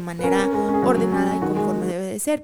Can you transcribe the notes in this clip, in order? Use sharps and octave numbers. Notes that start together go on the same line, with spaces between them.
B4
C#4 A#4
C#4
G#3 A#4
C#4
G#4
F#3 F#4
F#3
C#4
C#4
D#3 F#4
G#3